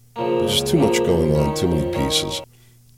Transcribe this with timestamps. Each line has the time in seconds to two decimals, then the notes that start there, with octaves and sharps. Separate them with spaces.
0.16 C#3 F3 A#3
0.46 C#2
0.76 C#3 F3 A#3
1.05 F2
1.35 D#3 C#4
1.65 F2
1.95 D#3 C#4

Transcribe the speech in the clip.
There's just too much going on, too many pieces.